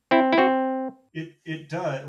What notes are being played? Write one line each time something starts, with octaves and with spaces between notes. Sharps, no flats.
C4 E4
E4
C4 F#4